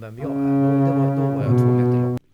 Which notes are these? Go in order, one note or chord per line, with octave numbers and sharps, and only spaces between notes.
C#3
B2